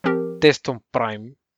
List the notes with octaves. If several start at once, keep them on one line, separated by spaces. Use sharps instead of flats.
F3 C4 G4 A#4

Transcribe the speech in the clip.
тествам Prime,